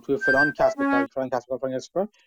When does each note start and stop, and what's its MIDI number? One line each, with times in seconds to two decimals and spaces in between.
0.22 0.45 91
0.58 0.69 76
0.76 1.00 61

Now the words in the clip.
توی فلان کسب و کار فلان کسب و کار فلان کسب کار.